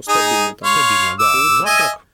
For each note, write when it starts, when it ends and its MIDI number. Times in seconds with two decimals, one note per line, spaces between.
0.09 0.46 63
0.09 0.46 68
0.64 1.11 73
0.64 1.11 77
0.64 1.11 84
1.19 1.61 86
1.19 1.61 88
1.66 1.89 75
1.66 1.89 76
1.66 1.89 80